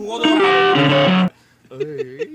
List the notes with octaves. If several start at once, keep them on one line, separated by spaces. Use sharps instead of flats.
D#4
G4 F#5
D3 C#4
D3 C#5
D3 F#3